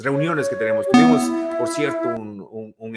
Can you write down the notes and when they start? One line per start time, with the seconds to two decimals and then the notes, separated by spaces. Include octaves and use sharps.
0.11 C#5
0.86 G4
0.94 B3 E4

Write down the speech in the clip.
reuniones que tenemos. Tuvimos, por cierto, un,